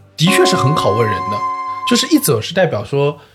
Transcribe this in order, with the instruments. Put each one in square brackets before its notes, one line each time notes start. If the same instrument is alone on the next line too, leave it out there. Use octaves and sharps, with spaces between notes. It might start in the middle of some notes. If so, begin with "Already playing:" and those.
[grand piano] C#4 F#4 [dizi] C6